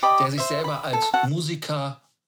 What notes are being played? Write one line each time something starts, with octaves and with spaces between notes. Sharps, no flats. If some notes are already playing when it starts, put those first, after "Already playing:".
G4 D5 D#5 B5
C5 E5
B5
A4
F#4 A4 F#5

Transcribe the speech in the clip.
der sich selber als Musiker,